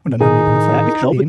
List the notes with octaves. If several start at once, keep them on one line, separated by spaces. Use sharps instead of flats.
A2 D#3 D#4 G#4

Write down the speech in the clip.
Und dann haben die da eine Fabrik Ja, ich glaube, stehen.